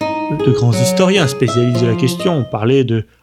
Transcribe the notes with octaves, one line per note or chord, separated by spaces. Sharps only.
D#4
G#4
F#3
G#4
E5
F3
D#5